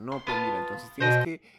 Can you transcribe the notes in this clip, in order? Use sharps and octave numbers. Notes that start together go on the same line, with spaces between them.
C6
B3 F4 A5
B2 C5 D#5 G5